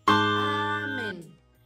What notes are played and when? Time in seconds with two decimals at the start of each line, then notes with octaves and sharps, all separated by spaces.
0.08 G#2 A5 C6 D6 F#6 G6 G7